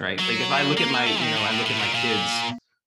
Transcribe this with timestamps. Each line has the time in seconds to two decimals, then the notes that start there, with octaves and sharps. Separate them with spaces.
0.18 F#3
0.77 A#3
1.06 A3
1.21 D#3
1.36 A2
1.50 A2
1.65 A2
1.79 A#2
1.94 A#2